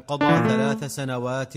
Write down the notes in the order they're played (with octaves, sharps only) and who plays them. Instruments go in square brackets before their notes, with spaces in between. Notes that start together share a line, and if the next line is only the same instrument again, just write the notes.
[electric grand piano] D4
E3
A#2
A3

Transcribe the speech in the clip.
قضى ثلاث سنوات